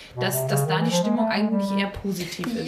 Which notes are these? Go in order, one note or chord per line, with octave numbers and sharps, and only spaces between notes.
B2
C3
C#3
D#3
E3
F3
G#3
A3
G#3
G3
G3